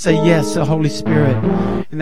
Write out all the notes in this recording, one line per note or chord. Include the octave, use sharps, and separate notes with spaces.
G#3 D#4 A4
A2
A#1 F3 G3 G4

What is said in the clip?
say, Yes, the Holy Spirit, and